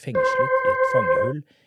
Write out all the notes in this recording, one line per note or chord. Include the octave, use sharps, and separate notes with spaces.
C5